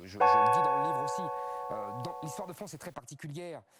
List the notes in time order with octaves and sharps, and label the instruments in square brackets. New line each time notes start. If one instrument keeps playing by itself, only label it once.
[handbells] B4 C#5 F#5 G#5 A5 C#6